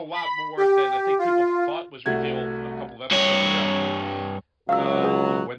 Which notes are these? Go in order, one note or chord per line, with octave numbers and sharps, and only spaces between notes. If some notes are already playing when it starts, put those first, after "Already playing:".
B5
G4
F4
C2 A3 F#4 F#5 G#6
G2 C#5
C#2 F#3 F5 E6
G#4